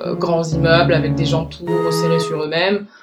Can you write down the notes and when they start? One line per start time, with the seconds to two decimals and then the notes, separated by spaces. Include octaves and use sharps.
0.05 F3
0.52 D2 C#3
1.67 E3 G#4 A#5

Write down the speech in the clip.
grands immeubles avec des gens tout resserrés sur eux-mêmes,